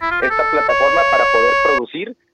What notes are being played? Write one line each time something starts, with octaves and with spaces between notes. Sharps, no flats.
E4
F4
G4
A4
C#5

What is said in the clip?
esta plataforma para poder producir